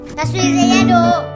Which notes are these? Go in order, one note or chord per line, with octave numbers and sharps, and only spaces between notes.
A#2
C#4
A#3
A#2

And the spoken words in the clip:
အဆွေစရဲတို့